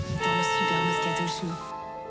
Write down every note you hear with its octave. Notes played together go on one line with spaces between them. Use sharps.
A4 A#5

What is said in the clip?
dans le Super Moscato Show.